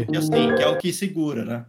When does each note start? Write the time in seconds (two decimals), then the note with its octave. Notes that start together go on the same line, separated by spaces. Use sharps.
0.08 D#3
0.32 A#3 B3 G4
0.49 C5 G#6